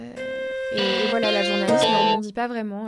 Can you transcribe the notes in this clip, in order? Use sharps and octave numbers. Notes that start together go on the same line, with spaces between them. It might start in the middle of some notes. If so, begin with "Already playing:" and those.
C5
A#3 B4
F4
C#3 B3 D#4
A4 B4 E5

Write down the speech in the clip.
Et, voilà, la journaliste ne rebondit pas vraiment.